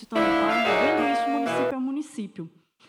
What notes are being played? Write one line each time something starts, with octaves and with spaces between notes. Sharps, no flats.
D3 F3 A3 D4 E4
E5 F5
A#2 F#3 D4 D#4 F#4 G#4
A#3
B2 E3